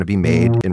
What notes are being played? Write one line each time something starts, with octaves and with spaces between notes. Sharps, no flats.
A#2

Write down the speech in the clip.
to be made in